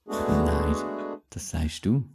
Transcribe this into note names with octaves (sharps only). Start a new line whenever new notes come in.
G#3 A3 B3 D4 F#4 G#4